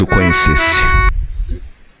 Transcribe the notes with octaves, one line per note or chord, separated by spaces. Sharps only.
F#4
E4
F#4
F#4
E4
F#4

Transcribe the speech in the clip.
o conhecesse.